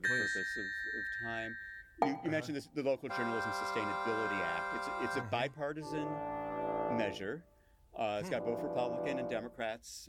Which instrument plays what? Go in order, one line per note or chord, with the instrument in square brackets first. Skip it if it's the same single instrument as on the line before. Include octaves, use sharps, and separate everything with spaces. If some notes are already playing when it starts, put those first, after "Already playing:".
[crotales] G6 A6 A#6
[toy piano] G5
[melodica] G3 C5 F5 G5
[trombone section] A1 D4
[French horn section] G2 B2 E3 F3 D4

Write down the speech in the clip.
the please. purpose of, of time. You, you uh-huh. mentioned this, the Local Journalism Sustainability Act. It's it's a uh-huh. bipartisan measure. Uh, it's hmm. got both Republican and Democrats